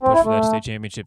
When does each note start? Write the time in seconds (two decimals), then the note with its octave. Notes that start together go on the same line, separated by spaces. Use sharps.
0.03 C4
0.14 E4
0.25 A3